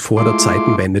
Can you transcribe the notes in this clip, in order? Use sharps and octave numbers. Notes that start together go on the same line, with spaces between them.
G#3 A3 E4 F4 C6 D6